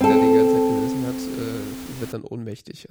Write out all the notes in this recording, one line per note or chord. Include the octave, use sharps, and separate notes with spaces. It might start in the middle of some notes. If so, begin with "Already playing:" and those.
C4 A4